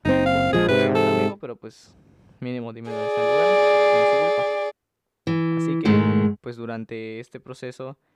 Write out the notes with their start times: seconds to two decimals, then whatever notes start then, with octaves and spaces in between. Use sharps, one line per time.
0.05 F#1 C4 D#4
0.26 F5
0.53 A#1 F3 G#3 G#4
0.69 G#2 C3 B4
0.95 A4
2.92 G#4 D5
5.27 E3
5.85 G#2 B2 D#3 G#3 A3